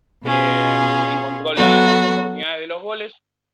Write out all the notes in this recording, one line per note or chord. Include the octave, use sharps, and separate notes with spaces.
B2 C#4 F4 G#4
F#3 B3 F#4 A4